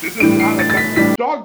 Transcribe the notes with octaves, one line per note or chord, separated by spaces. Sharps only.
A2 E3 G3 D4 D7
C7
A6
A6
B6
A2 E3 G3 D4 B6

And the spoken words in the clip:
This is not a bad dog.